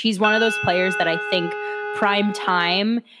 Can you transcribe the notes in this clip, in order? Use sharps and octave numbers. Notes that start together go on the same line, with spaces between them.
G#4 F#6 E7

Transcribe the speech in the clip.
He's one of those players that I think prime time